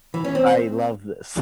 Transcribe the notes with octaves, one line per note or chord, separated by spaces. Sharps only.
E3
C#4
C4